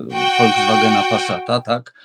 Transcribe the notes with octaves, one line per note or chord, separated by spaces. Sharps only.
F#4 G5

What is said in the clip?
Volkswagena Passata, tak?